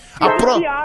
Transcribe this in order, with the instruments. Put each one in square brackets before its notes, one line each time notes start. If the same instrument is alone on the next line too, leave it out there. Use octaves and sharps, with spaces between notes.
[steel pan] D#4 G#4 A4 C5 E5